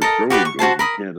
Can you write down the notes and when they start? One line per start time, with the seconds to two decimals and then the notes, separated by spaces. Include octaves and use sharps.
0.02 A4 A#4 D#5
0.30 F#4 G4 B4 D5
0.45 C#6
0.59 F#4 G#4 C5 A5
0.79 A#4 B5 D#6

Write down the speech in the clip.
as growing goes you can't